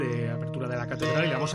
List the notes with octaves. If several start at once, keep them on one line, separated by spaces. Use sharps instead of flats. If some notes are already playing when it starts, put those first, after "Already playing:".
Already playing: D#3
D#3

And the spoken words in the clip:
de apertura de la catedral y la vamos